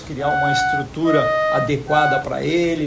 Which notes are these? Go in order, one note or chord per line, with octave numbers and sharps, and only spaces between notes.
F#5
D#5
F#5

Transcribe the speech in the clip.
criar uma estrutura adequada para ele,